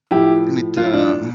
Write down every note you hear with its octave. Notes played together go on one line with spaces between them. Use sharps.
A2 F3 E4 G4
A2 F3 F4
E4
D4 F4